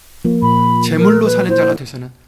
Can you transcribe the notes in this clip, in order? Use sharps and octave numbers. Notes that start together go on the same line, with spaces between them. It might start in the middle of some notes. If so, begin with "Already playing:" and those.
F3 A#3
A#2 B5
A#4
B4
E4 C5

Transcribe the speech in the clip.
재물로 사는 자가 돼서는